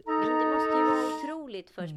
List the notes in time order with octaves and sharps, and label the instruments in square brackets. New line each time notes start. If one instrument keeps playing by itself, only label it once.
[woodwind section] D#4 A4 A#5